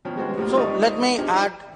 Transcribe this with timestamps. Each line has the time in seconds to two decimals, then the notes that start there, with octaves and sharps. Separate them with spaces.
0.05 B2 D#3 F3 C#4
0.17 G3 G#3 B3 F#4 C5
0.38 A2 G3 A#3 F4
0.57 G#1 C4 D#4 D5 D#5 C#6
1.18 F3 D#4 G4 G#4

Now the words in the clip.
So let me add,